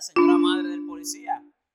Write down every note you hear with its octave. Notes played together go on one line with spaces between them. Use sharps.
D4 F4